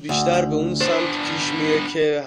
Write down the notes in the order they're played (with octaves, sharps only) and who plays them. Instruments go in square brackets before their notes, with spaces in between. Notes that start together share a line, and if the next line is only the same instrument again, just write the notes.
[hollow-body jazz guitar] D2
[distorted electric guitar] B3 D4 [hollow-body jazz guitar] C5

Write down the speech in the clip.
بیشتر به اون سمت پیش میره که